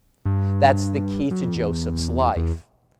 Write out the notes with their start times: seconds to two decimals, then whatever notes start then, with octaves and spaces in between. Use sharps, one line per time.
0.25 G2
1.31 F#2
1.42 F2
1.55 E2
2.36 E2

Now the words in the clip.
That's the key to Joseph's life.